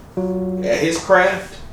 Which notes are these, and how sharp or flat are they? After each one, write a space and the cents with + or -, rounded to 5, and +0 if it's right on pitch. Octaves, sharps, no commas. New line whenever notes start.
F#3 +15 F4 +35